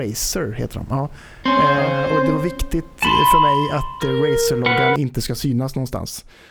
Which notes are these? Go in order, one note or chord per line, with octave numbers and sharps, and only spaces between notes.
C4 C#4 C5
A5 B5 C6
A#4
A#4 B4 F#5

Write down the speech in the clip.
Razer heter de. Ja. Eh, Ja. Och det var viktigt för mig att eh, Razer-loggan inte ska synas någonstans.